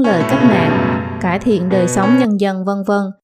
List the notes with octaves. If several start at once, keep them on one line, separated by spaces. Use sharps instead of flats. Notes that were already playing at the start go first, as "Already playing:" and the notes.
C#4
B2 B3
A2 A3
C#3 C#4
B2 B3
G2 G3
G3
F#2 F#3
B2 B3
C#4